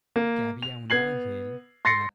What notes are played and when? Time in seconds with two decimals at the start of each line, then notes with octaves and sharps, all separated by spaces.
0.16 A#3
0.62 F7
0.90 B3 G#6 C7 F#7
1.85 C6 A6 A#6 C7 C#7